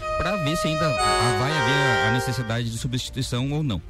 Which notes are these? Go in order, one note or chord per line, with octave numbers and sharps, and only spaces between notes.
D#5
F#3 G#3 F#5
G4 A#4 C5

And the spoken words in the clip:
para ver se ainda vai haver a, a necessidade de substituição ou não.